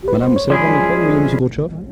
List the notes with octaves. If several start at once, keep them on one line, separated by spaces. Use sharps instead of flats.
B4
C5
C#5
F3 G#3 C#4 E4 G#4 D5